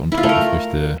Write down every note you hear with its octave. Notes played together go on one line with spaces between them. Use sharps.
E4
F4
A3
A#4